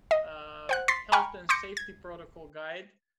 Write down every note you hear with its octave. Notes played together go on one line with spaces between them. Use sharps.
D#5
C5 F#5 F#6
C6 A6 B6 C7
G5 G#5 A#5 B5 C#6 F6
C6 D6 G6 A#6 C#7
G#6